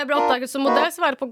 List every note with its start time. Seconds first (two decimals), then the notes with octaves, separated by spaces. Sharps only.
0.14 D4 F4 A#4
0.65 A#3 D#4 F#4 B4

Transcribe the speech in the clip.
jeg ble oppdaget som modell, så var det på